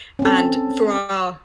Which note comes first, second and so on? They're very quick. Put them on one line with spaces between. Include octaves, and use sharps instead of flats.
C#4 C4 A4